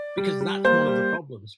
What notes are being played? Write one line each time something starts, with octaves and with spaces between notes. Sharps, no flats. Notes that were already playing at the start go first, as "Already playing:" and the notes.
Already playing: D5
G3
G3
A#3 C5
G3